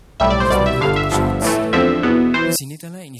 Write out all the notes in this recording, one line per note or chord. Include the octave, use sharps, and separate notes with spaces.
B1 A2 G3 E5
D5
C5
C2 B2 G3 D5
E5
G1 G2 D3 F5
E5
G1 G2 D3 F3
A2 E3 A3
E2 D3 F3 C4 E5
E2 B2 B3
E3 C5